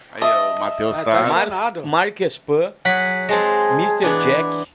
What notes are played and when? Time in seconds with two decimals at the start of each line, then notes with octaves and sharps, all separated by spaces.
0.22 D#5 E5 A5
2.85 F#3 G#4 F#5 B6
3.29 G#3 C4 G#4 A5 C6 A#6
4.03 E3 B3 D4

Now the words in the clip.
Aí, ó, o Matheus Ah, tá... tá Mar. Marques Pan, Mr. Jack